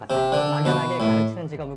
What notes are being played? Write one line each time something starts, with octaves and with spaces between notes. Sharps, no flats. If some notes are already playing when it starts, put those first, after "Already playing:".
C3
D3
B2
A2